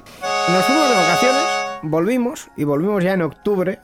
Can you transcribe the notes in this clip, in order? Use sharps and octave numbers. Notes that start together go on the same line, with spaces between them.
G#3 C#5 F#5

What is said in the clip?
Nos fuimos de vacaciones, volvimos y volvimos ya en octubre.